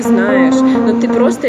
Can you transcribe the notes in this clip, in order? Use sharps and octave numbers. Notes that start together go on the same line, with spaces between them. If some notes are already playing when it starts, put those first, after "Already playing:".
A#3
C4
C4
A#3
A#3